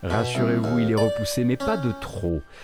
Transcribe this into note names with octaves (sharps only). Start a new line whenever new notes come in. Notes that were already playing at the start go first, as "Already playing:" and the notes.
B2
C2
D#2
D5
C#4